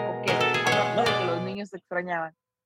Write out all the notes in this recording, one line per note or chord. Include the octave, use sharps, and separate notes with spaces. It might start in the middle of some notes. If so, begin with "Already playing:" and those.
Already playing: B2 G#3 A#4
B2 G#3 A#4
A4
G#4
B2 C#5
G#3
B2 G#3 D5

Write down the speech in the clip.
¿Por qué? Aparte de que los niños se extrañaban.